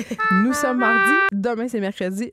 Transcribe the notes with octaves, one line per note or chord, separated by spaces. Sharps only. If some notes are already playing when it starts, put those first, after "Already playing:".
A4
D4
G4